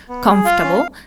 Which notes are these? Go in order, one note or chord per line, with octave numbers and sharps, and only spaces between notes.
B3
G#4
F4 F5
C#4